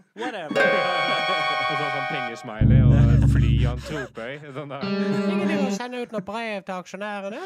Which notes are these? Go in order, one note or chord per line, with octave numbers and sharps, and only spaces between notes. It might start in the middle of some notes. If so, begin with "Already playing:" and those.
C5 C#5 D#5 F#5 G5 C#6
C2 A2 C#3
G3 G#3